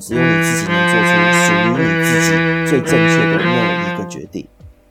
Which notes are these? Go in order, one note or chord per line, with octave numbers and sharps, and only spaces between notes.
E3
F3
E3
E3
F3